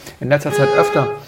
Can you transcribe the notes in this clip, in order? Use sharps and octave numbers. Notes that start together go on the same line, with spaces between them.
G#4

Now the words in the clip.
in letzter Zeit öfter